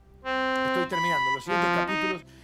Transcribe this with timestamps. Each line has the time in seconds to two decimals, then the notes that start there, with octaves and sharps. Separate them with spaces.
0.24 C4
0.92 B5
1.47 F3
1.87 D#4